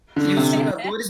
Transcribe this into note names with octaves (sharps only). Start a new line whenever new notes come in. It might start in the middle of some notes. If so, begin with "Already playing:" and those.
D3
C3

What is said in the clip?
e os jogadores